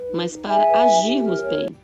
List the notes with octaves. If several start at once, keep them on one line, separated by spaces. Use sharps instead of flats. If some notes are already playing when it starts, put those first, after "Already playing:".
Already playing: B4
D#4
D#4
G#4 E5 G#5
B4
D#4
G4
A#4
C#5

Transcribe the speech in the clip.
mas para agirmos bem.